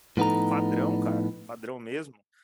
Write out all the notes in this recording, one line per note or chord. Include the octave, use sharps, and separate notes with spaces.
A2 F3 B3 D#4 A4 A#5